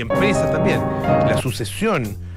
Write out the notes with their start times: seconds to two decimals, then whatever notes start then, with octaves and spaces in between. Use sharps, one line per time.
0.10 C#2 C3 D#3 F#3 C#5
0.35 D#5
0.60 C#2 C3 D#3 F#3
1.04 F5
1.08 C#2 C3 D#3 F#3 D#5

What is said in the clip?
empresas también. La sucesión